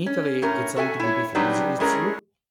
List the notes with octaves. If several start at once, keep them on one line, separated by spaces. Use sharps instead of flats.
C#4
A2 C#4 A#4
F#4 A4 E5 G5 G#5
E4 C#5
F#3 G3 C4 D4 D#4 B4
G#3 A3 C#4 E4 G#4 A#4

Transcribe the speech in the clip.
Italy, it's a little bit different. It's, it's, look